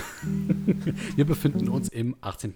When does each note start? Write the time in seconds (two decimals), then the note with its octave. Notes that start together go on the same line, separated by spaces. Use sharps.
0.22 D#2 D#3 G3
1.53 A2 F#3 A3